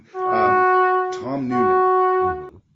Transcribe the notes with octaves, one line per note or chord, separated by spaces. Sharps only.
F#4
F#4